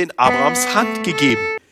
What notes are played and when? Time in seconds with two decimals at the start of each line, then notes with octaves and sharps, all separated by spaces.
0.24 B3
0.79 A3
1.12 A4